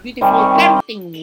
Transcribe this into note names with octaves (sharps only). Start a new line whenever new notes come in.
C3 D#3 G3 C4 G#5
C#6
C3 D#3 G3 C4 D6